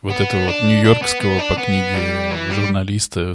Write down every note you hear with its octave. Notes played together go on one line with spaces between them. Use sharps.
B3
D4
D4
B3
B3
D4
B3
G3
E3
G3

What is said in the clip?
вот этого вот нью-йоркского по книге журналиста